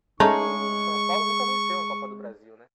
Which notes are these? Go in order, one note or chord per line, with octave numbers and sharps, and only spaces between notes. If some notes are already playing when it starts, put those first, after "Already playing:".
G#3 A3 C#4 D#4 C#6